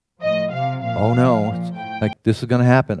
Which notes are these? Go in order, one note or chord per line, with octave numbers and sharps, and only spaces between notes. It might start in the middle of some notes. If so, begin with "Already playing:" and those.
A2 F3 D#5
C3 F3 F5
A#2 F3 F5
A#2 F3
A#2 F3
A2 F3 G5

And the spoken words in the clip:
Oh no, like this is going to happen.